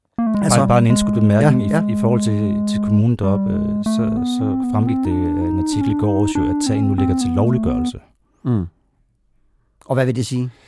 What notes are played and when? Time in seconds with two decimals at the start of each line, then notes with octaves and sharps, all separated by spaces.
0.18 A#3
0.26 A3
0.35 G#3
0.42 G3
0.90 G#3
3.23 G3
3.54 G#3
3.86 A3
4.17 B3
4.40 C4
4.64 B3
4.87 C4
5.05 D#4
5.11 D4
5.42 D#4
5.73 D4
5.81 C#4
5.89 D4
6.04 D#4
6.35 D4
6.66 C4
6.75 C#4
6.83 C4
6.98 C4
7.21 B3
7.45 A3
7.68 B3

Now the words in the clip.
Altså, bare, bare en indskudt bemærkning ja, ja. I, i forhold til, til kommunen deroppe, øh, så, så fremgik det af en artikel i går også jo, at sagen nu ligger til lovliggørelse. Mm. Og hvad vil det sige?